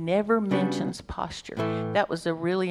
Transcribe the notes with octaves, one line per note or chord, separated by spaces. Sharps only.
C#3 G3 B3 D4 F#4
A2 E3 A3